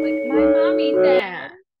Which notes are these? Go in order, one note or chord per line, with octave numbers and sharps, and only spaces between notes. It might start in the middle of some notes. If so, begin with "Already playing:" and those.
Already playing: D#4 A4 C#5 C#7
D#4 A4 C#5
F#4 C#5